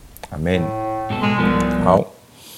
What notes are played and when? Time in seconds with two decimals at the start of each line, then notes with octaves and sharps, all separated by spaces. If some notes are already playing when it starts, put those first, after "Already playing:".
0.54 A2
1.10 G#2 B2 A4
1.22 G#3
1.39 C2 F3 B3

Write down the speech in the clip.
阿门。好，